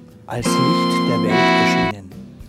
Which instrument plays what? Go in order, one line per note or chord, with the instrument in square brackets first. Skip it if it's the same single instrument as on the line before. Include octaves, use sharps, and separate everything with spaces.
[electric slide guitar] F3 A#3 C4 [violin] C6
[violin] E4 F#4